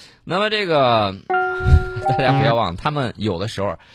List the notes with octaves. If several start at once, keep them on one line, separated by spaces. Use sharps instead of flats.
F#4 F#5 F6
D#5 G5
C#3 C#4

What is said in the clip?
那么这个大家不要忘了，他们有的时候